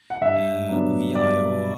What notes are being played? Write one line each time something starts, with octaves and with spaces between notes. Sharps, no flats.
F#5
G2 E5
F#3 B3 D4
G2 D5